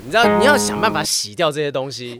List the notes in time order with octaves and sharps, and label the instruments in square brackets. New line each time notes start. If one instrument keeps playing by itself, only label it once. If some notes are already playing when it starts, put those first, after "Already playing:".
[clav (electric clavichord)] G#2 G#3 D#4 G#4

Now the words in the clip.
你知道，你要想办法洗掉这些东西。